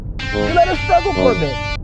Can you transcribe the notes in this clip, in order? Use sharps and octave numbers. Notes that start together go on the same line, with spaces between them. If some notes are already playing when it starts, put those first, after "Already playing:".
C4
G#2
C#4
D4
F#2